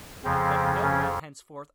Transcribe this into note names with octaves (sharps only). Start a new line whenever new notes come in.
F2 C#3 F3 C4
C#3 C#4